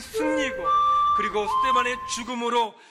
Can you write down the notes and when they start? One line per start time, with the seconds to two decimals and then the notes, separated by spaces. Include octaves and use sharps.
0.14 A4
0.22 C5
0.65 D6
1.46 A5
1.51 C6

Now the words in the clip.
승리고 그리고 스테반의 죽음으로